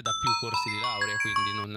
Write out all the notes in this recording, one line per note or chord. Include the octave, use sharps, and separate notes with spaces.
E6
A#5
B5
C7
C#6
G#6
D7
C#6